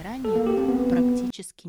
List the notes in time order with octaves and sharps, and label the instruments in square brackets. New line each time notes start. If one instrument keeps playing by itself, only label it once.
[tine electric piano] A4
A#3
G4
C4
B3